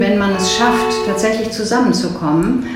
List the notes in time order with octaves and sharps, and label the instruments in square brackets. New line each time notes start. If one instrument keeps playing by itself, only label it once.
[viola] F#4 A4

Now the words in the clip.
wenn man es schafft, tatsächlich zusammenzukommen